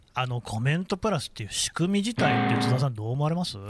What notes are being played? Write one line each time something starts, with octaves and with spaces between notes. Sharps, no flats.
A#2 G#3 C4 G4 D5 F#5